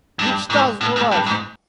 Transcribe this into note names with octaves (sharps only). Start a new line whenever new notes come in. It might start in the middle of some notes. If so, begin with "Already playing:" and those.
G2
G#2
A2
G#2
G2
G#2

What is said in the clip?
мечта сбылась.